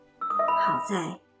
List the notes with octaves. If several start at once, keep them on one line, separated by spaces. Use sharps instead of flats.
E6
D#6
E5
B5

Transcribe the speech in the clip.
好在